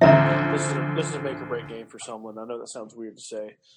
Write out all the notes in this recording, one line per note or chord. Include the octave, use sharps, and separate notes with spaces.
A1 D2 F3 E5 A#5